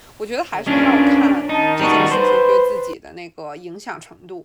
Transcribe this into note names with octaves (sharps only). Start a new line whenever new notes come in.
E2 A#2 C#4 D4
D#3 D#4 A5
G3 D#4 F#4
B4 C5